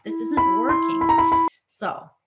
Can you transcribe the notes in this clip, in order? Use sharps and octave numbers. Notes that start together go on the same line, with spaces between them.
E4
B5
C6
B5
A#5
B5
B5